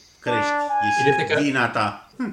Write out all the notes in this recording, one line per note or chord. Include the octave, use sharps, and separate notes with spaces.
D4
G#5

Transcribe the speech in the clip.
crești. E și Ideea este că- vina ta.